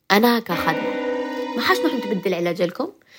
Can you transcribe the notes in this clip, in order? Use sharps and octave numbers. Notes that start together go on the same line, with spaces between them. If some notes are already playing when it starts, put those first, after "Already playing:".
C4 D4 D#4 B4 A#5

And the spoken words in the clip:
أنا هكا خادمه ما حاش نروح نتبدل على جالكم